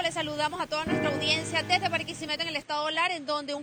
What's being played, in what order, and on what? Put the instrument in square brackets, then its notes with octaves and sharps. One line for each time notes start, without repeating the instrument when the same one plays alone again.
[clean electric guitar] G#2 D4 [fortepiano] B2 D#3 [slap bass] G#3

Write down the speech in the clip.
Les saludamos a toda nuestra audiencia desde Barquisimeto en el estado Lar, en donde un